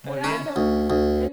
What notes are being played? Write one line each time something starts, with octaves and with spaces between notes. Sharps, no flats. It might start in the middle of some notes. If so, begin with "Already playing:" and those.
C#4
D2
D2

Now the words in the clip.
Claro, él